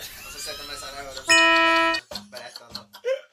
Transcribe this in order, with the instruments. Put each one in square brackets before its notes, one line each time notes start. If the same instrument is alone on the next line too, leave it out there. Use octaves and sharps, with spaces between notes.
[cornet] E4 [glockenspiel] A#6 D#7 F#7